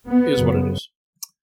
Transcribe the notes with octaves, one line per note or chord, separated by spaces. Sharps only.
B3
F#2 C#3